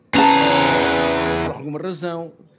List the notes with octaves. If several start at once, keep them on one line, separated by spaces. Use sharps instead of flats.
E2 C#3 C4 C#4 B4 A5 A#5